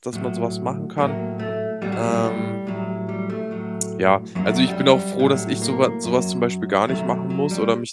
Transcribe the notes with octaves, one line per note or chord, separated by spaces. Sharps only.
A2 F#3
A2 F#3 A#3
A3
A2 F#3 G3
F#3
G3
F#3
G3
A2 F#3
G3
A3
A2 F#3
F#2 F#3 A#3
A3
F#3
G3
A2 F#3
A#3
F#2 F#3
F#2 D#3 F#3 A3
F#3
G3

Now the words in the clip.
dass man sowas machen kann. Ähm, Ja, also ich bin auch froh, dass ich sowas, sowas zum Beispiel gar nicht machen muss oder mich